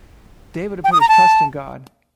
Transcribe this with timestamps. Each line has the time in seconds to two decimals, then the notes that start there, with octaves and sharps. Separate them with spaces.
0.84 G5
0.92 D#6
1.01 A#5
1.09 A5